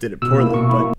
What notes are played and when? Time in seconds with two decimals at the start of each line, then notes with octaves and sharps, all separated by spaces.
0.22 B2 E6
0.38 A#3 E4
0.54 B2 C#6
0.70 A#3 E4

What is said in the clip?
did it poorly, but